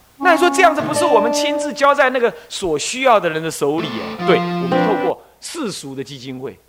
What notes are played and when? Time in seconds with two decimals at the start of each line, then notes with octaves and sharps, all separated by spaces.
0.21 C#4
0.79 C3 D#3 D#4
0.94 D4 D5 D#5 A5
3.79 A3 C5
4.19 F3 F4
4.72 C4 D4 B4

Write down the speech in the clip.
那你说这样子不是我们亲自交在那个所需要的人的手里？哎，对，我们是透过世俗的基金会。